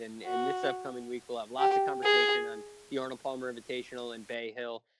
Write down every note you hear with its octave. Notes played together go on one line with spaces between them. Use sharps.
F#4
G4
G#4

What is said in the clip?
And and this upcoming week we'll have lots of conversation on the arnold palmer invitational and bay hill.